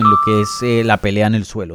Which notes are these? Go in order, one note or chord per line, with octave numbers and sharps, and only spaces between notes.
D6 E6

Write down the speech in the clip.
en lo que es eh, la pelea en el suelo.